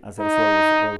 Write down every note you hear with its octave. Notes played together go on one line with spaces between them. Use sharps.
D#4